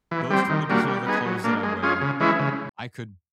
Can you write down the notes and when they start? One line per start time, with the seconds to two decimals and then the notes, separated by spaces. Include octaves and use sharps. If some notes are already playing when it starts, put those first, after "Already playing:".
0.11 E3
0.30 G3 C4
0.50 D#3
0.69 G3 A#3 D4 F#4
0.88 G3
1.06 B3 D#4 G#4
1.26 F#3
1.44 A#3 D4
1.63 G#3
1.83 C#4 F4 G#4
2.01 C#3
2.20 E3 G#3 C#4 E4
2.39 C#3